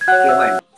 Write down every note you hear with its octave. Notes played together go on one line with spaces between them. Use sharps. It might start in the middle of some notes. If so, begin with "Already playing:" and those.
G#6
F#4 C#5 F#5 F#6
E5 E6